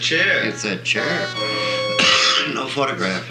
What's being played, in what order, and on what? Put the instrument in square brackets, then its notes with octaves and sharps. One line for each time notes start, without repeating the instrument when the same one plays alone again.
[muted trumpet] C#4
[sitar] G3 G4 [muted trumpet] F#4
[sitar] G#2 C5 [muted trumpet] C#6